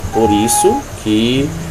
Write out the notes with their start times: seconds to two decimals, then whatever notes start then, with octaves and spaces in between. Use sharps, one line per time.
0.13 G5
0.21 G#5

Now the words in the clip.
Por isso que